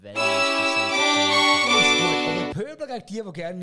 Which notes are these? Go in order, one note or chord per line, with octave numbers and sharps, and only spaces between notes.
C#4 E4 G4 E6
D4 G4 D6
C#6
B3 D4 F#4 A4 D6